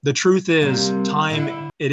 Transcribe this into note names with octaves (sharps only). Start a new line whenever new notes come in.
C3 G3 A#3
D3 E4